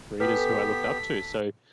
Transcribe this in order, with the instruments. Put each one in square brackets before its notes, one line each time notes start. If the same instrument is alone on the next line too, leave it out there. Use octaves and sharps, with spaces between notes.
[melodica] B3 G4 [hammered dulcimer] A4 G#5 [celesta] B4 [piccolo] B6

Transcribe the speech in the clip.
breeders who I looked up to. So